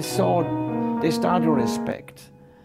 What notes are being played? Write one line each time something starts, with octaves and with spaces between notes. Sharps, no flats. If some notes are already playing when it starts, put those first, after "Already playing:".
Already playing: D#4 F#4
B2
D#4
A#3
A#3
A#3
G#3